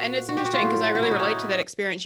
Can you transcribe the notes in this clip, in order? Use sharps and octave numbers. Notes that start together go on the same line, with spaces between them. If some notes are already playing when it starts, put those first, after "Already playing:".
Already playing: A#2 F#4
F#4
G4
F#4
F4
A2 F#3
F#4
E4
D#4
C#4